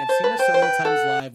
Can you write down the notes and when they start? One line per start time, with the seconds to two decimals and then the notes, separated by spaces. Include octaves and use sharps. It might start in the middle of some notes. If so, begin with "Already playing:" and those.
Already playing: A5
0.09 C5
0.24 B4
0.39 C5 G5
0.54 C5
0.62 B4
0.85 A4 F#5